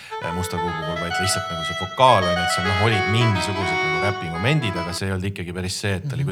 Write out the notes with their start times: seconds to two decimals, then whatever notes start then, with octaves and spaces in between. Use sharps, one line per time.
0.11 A4
0.22 B4
0.31 A4
0.57 A4
0.68 G#4
0.82 D#5
0.96 E5
1.10 F#5
1.24 E5
2.08 C#5
2.22 D#5
2.36 F#5
2.50 E5
2.65 G#4
2.92 F#4
3.20 E4
3.35 D#4
3.55 E4
3.62 F#4
4.34 G#4
4.61 E4
4.75 E4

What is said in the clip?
Musta kuu puhul, vaid lihtsalt nagu see vokaal on ju, et seal noh, olid mingisugused nagu räpi momendid, aga see ei olnud ikkagi päris see, et ta oli mhm.